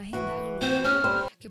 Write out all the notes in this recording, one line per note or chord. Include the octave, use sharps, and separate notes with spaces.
E3 F#4
C4 F#4 C5
C#4 F6
G3 C5